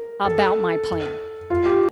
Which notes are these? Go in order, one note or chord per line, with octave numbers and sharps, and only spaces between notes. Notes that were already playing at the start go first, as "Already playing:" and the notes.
Already playing: A#4
A4
F4
G4